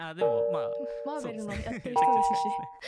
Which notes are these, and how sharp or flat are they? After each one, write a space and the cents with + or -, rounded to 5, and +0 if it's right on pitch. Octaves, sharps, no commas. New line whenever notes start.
A#4 +0 D5 -15 G#5 +20
A#4 +0 G5 +5 B5 -45